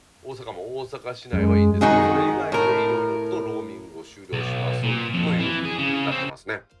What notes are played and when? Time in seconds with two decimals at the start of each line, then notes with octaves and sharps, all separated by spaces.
1.33 F#2 G#3
1.81 D#3 D#4 F#4 G#4
2.52 A2 A#4
4.33 B1
4.83 A#2
5.14 F2
5.39 E3
5.65 G#4
5.78 C#3
6.11 C4